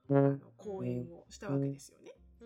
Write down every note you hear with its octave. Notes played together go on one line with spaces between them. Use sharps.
C#3
B2
C#3